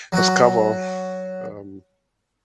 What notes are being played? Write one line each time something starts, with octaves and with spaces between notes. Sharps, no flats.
F#3 F#4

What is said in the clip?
das Cover ähm,